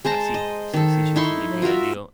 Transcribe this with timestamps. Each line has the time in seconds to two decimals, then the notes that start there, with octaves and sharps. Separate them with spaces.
0.05 G#3 C5 A5 A#5
0.34 D#5
0.73 D#3 A4
1.16 D#4 E4 C6 C#6
1.62 F4 F#4 A#4 E5